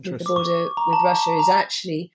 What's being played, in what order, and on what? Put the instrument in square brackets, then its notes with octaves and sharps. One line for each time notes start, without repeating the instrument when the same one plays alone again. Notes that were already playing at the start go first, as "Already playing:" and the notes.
[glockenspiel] D6
C#6
A#5
A5
A#5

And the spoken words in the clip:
yeah, the border border with Russia is actually